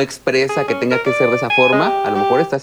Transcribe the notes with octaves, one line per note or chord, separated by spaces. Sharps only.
G#4
C#4
A#4
D5
G#5
G#3
G4
G4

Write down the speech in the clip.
expresa que tenga que ser de esa forma, a lo mejor estás